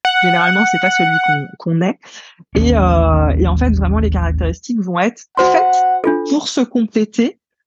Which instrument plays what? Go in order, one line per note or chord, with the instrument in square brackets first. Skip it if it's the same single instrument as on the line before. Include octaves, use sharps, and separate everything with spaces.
[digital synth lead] F#5
[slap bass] A1 D#2 G#2 C#4
[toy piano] F#4 C5 C6 [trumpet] F#5
[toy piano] D4 F4 A4